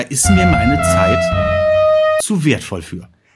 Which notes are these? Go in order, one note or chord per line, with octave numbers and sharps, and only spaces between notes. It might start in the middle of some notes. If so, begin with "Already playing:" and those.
F2 F5
E2
F2 E5
F#2 D#5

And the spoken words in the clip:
ist mir meine Zeit zu wertvoll für.